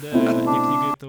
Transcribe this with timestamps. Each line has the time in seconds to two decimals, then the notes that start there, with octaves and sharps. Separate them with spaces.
0.11 B2 A3 C4 E4
0.46 D4